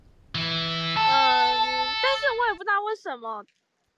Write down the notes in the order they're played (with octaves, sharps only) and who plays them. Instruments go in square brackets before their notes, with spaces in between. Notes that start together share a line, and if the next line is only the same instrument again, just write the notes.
[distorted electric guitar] E3 E4
[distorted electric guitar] A4 [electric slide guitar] A5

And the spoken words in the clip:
嗯，但是我也不知道为什么